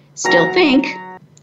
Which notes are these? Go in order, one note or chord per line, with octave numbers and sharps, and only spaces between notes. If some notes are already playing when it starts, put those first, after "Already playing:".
F#3 A#5